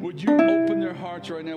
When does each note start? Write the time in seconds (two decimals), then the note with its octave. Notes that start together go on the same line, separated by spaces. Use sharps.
0.27 D4
0.39 E4